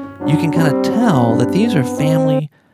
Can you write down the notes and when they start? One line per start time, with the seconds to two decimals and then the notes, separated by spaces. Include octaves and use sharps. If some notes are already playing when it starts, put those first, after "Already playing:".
Already playing: C#4
0.20 F#3 D4
0.56 G3 C4
0.91 F#3
1.01 B3
1.10 C4
1.18 C#4
1.27 G3 D4
1.62 B3
1.97 C4 D#4